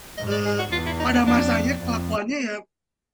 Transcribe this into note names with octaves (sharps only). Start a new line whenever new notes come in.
G#2 D#5
D5
G#4
F#4
E2 F4
E4
D#4
D4
F2 D4
F2